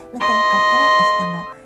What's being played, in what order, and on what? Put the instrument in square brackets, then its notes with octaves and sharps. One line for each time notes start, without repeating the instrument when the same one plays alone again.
[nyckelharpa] D#5 C6